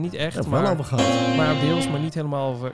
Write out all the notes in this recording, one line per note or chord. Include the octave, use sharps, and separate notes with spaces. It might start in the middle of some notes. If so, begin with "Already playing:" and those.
A#2 C4 C#4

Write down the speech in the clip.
Niet We echt, hebben het wel maar, over gehad. maar deels, maar niet helemaal over...